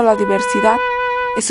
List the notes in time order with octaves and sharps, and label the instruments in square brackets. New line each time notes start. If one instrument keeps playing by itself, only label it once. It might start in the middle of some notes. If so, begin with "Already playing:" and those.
[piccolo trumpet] B4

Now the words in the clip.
a la diversidad es